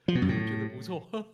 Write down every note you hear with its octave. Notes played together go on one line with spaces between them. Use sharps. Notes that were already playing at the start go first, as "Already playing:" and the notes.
F3
B2
F#2
A2